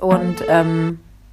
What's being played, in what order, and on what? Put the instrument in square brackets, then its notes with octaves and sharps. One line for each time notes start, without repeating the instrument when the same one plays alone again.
[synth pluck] F3 A#3 [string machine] A4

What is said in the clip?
Und ähm,